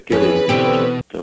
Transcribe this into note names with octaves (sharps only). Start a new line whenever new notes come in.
F2 E3 C#4 G#4 B4
B2 D3 C4 G4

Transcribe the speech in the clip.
que ela existe. Então